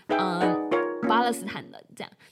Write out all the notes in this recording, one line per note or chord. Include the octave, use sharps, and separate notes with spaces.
D#4 G#4 B4 E5 G5
D#4 G#4 B4 D5 F#5
F4 A#4 C#5
A#3 C#4 F4